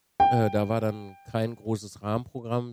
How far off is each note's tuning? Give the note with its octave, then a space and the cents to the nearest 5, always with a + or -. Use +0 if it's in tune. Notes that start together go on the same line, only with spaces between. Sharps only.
G5 +10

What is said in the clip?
Äh, da war dann kein großes Rahmenprogramm.